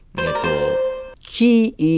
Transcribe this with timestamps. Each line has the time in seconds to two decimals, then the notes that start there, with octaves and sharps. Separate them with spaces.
0.18 C5
0.26 D5
0.35 A#4
0.44 C5